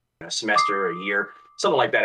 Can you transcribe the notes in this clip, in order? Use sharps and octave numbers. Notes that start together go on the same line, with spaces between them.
D6 D#6 C7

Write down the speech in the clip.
a semester or a year, something like that